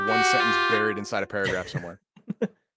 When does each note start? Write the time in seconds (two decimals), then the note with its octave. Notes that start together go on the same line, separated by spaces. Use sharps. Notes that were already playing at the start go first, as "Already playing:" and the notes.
Already playing: G4
0.08 F#4
0.40 F4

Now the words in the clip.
one sentence buried inside a paragraph somewhere.